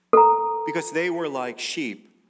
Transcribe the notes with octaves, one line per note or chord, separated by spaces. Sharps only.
A4 A#5